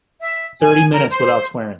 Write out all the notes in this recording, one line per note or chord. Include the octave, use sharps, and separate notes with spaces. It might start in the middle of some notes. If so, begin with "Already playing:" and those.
E5
G#5
A#4
C5